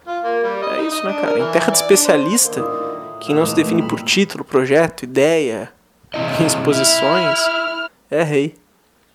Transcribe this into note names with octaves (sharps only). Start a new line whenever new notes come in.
F4
A#3
G3
D#5
D#4
D#5
D4
A#4
E3
D5
D4
C5
D3 D#3 A#3
E4 F4 D#6
A2
A#2 D#3 A#3 E6 E7 F7
E3 A3 D#5
D#2 A#2 G3 B5 F6
C3 E4 D#5
E4 F6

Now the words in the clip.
É isso, né, cara? Em terra de especialista, quem não se define por título, projeto, ideia exposições é rei.